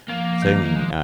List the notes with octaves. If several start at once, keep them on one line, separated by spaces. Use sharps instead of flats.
F3 A#3
D#3
A#3
G#3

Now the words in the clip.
ซึ่ง